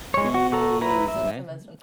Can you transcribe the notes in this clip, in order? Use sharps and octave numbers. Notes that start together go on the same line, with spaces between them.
G#3 C#5
F#4
F#4 A4 A#5
E4 B4 A#5
E5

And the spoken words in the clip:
e, né?